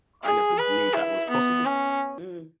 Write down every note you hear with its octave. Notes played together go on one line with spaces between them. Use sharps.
G#4
B4
E4
B3
C#4